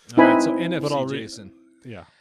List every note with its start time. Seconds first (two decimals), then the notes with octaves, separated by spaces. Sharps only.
0.17 C4 D#4 E4 B4 G#5 B5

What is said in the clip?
All right, so NFC, But I'll re- Jason. Yeah.